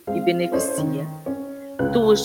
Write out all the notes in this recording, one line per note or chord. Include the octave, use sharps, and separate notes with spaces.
G#3 C4 F5
C#4 E4 A4 C5 C#5 D#5
D#3
C#4
C#2 C#3 B4 F#6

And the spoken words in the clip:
e beneficia. Tuas